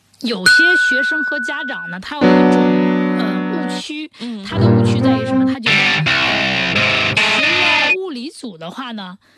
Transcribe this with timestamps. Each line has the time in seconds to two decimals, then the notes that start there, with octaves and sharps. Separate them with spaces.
0.46 F#6
2.21 F#3 B3 D4
4.51 G2 A#2
4.98 C4
5.67 D3 G3
6.07 C2
6.76 G#2 C3
7.17 G#3 A3
7.39 D4 D#5